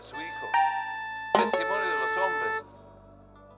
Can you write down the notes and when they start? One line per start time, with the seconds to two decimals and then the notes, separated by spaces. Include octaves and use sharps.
0.13 A5
0.54 G5 A#5
1.35 G#3 A3 A#4
1.53 A4 C#5